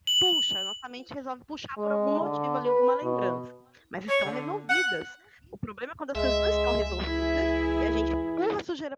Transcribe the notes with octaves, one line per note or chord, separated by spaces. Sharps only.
F#7
G#3
D3
B4
B2
C#5
D3
F#5
C#2 G#3 E5
E3 E4 G#4